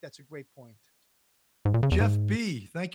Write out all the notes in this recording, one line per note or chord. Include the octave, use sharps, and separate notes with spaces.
G#2
A#2
C#3
E2
G#2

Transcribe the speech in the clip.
that's a great point. Jeff B, thank